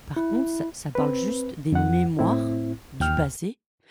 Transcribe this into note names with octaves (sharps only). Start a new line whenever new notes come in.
E4
C4 B4
F2 F#5
A2 C4 E4
D#2 G5 F6